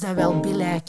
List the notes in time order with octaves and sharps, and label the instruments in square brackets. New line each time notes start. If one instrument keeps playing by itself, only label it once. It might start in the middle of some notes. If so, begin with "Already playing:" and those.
[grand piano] D#3 A3 C4 G4 A#4 [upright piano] D#4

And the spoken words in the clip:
dat wel billijk.